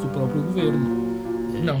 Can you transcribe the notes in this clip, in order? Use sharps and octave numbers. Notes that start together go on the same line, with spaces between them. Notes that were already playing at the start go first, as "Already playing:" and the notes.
Already playing: G2
B3
A#2
F#3
A#2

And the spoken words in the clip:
do próprio governo. É. Não